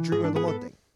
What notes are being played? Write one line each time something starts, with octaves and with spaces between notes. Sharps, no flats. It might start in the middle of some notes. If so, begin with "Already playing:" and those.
Already playing: E3
G#2 G#4
D4
B3 G#4
A4